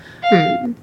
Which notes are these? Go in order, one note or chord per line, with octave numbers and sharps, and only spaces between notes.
F5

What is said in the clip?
嗯。